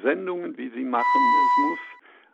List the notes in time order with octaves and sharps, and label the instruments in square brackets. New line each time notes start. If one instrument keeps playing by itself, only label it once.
[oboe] B5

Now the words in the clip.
Sendungen, wie Sie machen. Es muss